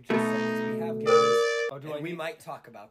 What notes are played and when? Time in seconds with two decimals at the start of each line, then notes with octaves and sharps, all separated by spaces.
0.10 B2 A3 D#4
1.07 A#4 C5 D5